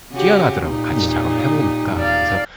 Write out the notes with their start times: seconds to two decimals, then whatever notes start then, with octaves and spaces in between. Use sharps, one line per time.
0.12 C#3 F#4 G4
0.66 A#2 D#4 G4
1.98 D5 F5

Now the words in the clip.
뛰어나더라고 요 같이 네. 작업을 해보니까 음. 그래서